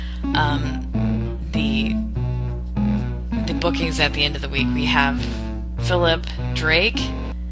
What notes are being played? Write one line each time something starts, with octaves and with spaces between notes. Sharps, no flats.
C#4
A#2 D4
C#4
C4
A#2 A3
A2 A3
B2
B2 G#3
A#3
A2 A3
C#4
C#4
C4
A2
B2 B3
A2
A#2
B2
C#4
A2 C4